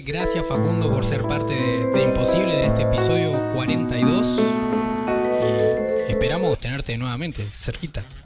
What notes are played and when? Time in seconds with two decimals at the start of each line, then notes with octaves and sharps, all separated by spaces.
0.10 A4
0.20 E4 B4
0.54 A2
0.89 G3
1.24 E4
1.58 C4 B4
1.82 C5
1.94 G3
2.06 D#5
2.28 E4
2.64 A2
2.98 F#4
3.34 D#4
3.68 B2
4.02 B2
4.38 A3
4.73 A3
5.07 F#4 D#5
5.25 B4
5.42 F#4 A4
5.60 A4
5.77 A3 C5
5.89 A4
5.99 B4
6.12 A3
6.23 A4